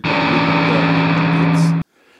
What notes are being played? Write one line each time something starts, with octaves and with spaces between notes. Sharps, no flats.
E3 C#4 D4 G4